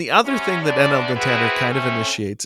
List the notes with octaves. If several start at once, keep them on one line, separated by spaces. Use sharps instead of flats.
C3 F#3 C#4
E2 D4 D5
B3 C4 E4 F#4 G#4 B4
A3 C4 C#4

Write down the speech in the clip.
the other thing that NL Tanner kind of initiates